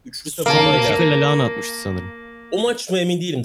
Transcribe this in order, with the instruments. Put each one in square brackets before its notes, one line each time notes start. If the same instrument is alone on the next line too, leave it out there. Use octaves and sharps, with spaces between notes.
[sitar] A#3 [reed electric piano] F5 A5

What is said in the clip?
Üçlü savunmayla. Son dakika Lallana atmıştı sanırım. O maç mı emin değilim.